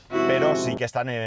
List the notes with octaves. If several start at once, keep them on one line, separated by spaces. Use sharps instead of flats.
F2 C3 D#3 G#3 C#4 E4 F#4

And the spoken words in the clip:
Pero sí que están